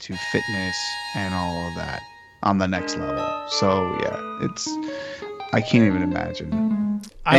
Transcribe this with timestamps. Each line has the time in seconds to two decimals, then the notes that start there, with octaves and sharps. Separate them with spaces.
0.13 G#5 A#5
2.75 G#3 D4 A#4
3.01 D#5
3.17 D5 A5 E6
3.52 D4 A4 D7
3.93 A4 B4
4.10 A3 D#6
4.66 D#4
4.88 C#5
5.22 G#4
5.40 G5
5.62 D#5
5.76 C#5
5.90 D4
6.11 C5
6.52 A3
6.71 G#3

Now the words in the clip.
to fitness and all of that on the next level. So yeah, it's. I can't even imagine. I